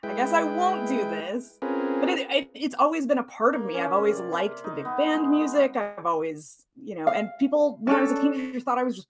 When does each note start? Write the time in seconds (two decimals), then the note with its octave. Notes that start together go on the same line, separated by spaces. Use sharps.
0.03 G#3 E4 B4 G5
1.62 C4 C#4 F4 G#4 A#4 B4
3.53 A#3
3.74 C#4
3.96 C3
4.12 D5
4.33 C3
4.64 D#4
4.85 B3
5.13 G#3
5.53 F5
7.07 F5
7.87 C#4 D4 A4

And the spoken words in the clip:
I guess I won't do this. But it, it, it's always been a part of me. I've always liked the big band music. I've always, you know, and people when I was a teenager thought I was just